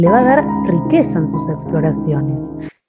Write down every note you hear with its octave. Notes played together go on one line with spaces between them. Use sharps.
C#2 B5
D#3
A#5
C#2
A#5
C#2
C3
D#3
C#2
C#2
D#3 B5
D#3
C#2
C#2
D#3
D#3
D#3
D#3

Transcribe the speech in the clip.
le va a dar riqueza en sus exploraciones.